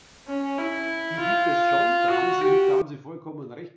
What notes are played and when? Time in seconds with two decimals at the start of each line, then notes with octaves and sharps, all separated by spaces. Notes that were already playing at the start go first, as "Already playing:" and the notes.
0.28 C#4
0.58 E4
1.19 F4
2.10 F#4
2.41 G4